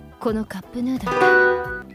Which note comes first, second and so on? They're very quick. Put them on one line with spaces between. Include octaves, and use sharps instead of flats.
B3 G4 B4 F#4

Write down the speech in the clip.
このカップヌードルか。